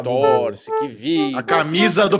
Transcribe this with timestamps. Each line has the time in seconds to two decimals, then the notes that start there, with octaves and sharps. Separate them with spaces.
0.22 A4
0.69 A4
1.17 G4
1.48 G4
1.79 F4